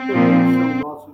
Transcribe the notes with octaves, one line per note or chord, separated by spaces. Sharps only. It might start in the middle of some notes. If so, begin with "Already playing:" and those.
Already playing: C4
A#2 F3